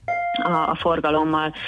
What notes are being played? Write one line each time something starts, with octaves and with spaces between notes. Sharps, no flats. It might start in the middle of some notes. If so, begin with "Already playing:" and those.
F5